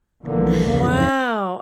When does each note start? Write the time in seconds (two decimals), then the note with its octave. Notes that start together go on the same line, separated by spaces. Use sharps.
0.24 B1 D3 E3 F3 A#3 B3
0.67 F#1 D#2 G#2 C#3 E3 F3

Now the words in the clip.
wow.